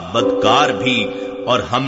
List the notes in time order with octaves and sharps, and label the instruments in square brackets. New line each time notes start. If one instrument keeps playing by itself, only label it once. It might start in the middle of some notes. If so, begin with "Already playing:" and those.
[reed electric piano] C#4 D4 G4 B4 C5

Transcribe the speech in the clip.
بدکار بھی، اور ہم